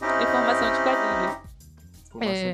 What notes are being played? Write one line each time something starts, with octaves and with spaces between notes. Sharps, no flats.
C4 C#4 D#4 E4 G4 D#5